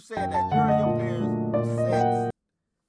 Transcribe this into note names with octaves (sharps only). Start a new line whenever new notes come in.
F#2 G5
A5
D3 A3 F#5
D#5
A#2
F#3 A3 D4
A#2 D5
D#5
F#3 A#3 G5
F#5